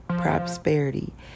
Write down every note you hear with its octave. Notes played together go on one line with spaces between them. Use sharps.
F3